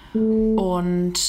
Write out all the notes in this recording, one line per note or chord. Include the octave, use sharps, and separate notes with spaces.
A3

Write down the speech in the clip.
und